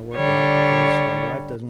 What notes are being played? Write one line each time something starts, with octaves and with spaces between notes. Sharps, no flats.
D3 G3 C#5